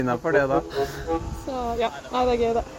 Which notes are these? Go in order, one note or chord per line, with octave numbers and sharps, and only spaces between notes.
E3
C#3
E3
C#3
E3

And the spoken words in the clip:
innafor, det, da. Så ja, nei, det er gøy, det.